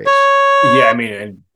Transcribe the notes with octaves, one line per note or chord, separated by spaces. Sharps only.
C#5